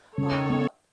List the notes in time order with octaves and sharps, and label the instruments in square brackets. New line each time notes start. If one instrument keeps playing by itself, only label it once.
[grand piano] C#3 [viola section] A4 C#5
[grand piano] B3